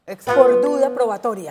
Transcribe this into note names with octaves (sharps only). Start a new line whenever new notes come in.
B3 F4 B4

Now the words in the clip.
por duda probatoria.